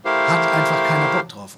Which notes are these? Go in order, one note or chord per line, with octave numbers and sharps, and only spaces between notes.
A3 E4 G4 A#4 C5 F5